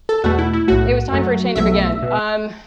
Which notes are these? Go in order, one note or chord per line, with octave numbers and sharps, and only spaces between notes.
A4
E2 B2 A3 F#4
E4
E4
B1 A2 A3 F#4
F#2 F#3 A3
B1 B2 F#3 A3 E5
B2